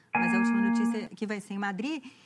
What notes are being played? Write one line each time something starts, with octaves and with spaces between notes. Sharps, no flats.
A#3 G#5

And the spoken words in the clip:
mas a última notícia que vai ser em Madrid.